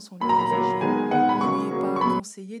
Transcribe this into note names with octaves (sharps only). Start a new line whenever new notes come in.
A#2 F#3 A#3 B5
A#5
B5
A#2 F#3 A#3
D#3 G#3 B3 G#5
D#3 G#3 B3 F#5
B5
C#3 F#3 A#3 C#6
C#3 F#3 A#3
C#6
A#2 F#3 B3 B5